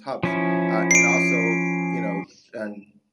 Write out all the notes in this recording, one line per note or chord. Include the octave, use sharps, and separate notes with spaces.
F3 C#4 E4
C7 D7